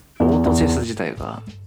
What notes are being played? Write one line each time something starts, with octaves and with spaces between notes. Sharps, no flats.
E2
E2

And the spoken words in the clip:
オートチェス自体が